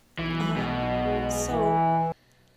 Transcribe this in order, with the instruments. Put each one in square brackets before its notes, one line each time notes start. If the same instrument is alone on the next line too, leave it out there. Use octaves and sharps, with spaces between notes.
[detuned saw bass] B1 [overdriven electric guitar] E3
[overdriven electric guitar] B2
[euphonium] G#3
E3